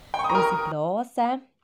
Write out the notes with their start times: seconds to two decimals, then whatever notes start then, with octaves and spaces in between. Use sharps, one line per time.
0.14 G5
0.19 C#6
0.24 D#6
0.30 A#5
0.35 A#4